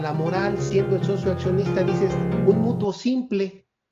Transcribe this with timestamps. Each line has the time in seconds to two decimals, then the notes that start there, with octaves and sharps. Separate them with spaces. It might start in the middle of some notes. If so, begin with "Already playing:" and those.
Already playing: C3 G4
0.14 G3 C4
0.26 G4
0.35 C#2 F4
0.58 C#3 G3
0.78 C3 F4
1.01 E3 G3 A#3
1.22 F2
1.43 C#3 G3
1.65 C2 F4
1.81 F4
1.87 C3 F3 C4 G4
2.09 C#2 C5
2.31 C3 G3 A#3
2.52 G#2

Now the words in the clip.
la moral, siendo el socio accionista, dices, un mutuo simple,